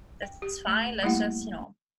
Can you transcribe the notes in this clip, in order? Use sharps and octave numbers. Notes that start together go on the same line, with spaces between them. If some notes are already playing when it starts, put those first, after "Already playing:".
G5
G4
A3
G3 A3 A#3 E4 G4 F#5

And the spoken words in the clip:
that's fine let's just you know